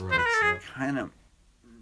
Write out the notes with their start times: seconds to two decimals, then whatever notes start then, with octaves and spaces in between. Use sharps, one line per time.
0.11 C5
0.18 B4
0.26 A#4
0.34 A4
0.42 G#4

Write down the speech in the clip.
Right, That's yeah. kind of